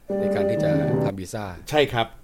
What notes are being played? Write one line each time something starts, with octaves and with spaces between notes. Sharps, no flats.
G3 D5
G#3
G#3
G3
D#3
C#3
C3
B2
C3